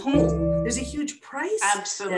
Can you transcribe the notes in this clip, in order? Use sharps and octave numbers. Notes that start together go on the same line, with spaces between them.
C#2 E3 D5